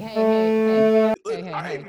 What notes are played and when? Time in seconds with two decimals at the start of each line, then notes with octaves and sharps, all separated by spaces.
0.15 A3